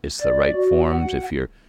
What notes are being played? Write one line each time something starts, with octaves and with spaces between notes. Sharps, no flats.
D5
F#4
F#5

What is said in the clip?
It's the right forms. If you're